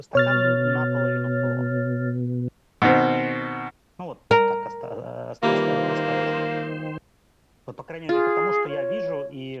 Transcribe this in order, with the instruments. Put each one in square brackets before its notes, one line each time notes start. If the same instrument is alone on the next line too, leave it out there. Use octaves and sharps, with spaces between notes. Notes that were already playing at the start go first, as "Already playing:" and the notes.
[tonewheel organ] B2 [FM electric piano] C#5 F6 A6
[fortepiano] B2 D#3 C4
[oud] A#4
[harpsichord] A#2 E3 G3 [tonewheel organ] D#3 C5 [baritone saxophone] A#3
[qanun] F4 [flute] G#4
[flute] C#5